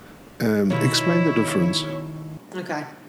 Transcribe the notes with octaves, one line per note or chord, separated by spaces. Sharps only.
B2 D#3 E4 F4 C#5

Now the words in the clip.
Um, explain the difference, Okay.